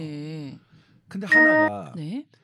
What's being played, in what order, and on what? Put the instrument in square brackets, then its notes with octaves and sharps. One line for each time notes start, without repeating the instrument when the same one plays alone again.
[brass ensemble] D#4 [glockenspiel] A#6